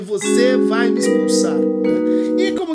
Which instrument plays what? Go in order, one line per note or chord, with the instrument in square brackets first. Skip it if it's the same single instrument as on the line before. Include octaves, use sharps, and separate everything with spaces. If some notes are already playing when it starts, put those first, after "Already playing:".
[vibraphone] G#3 C#4 F#4 G#4
B4
G3 B3 D#4 A#4
A#3 D#4 F#4 B4